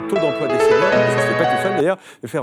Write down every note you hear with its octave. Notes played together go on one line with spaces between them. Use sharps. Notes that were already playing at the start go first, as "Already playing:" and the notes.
Already playing: A2 E3 A3
E5
G#4
A4
B4
C#5
B2 G#3 D#5
C#5
F#5